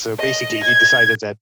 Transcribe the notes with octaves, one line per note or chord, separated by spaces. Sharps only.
D#5
G#6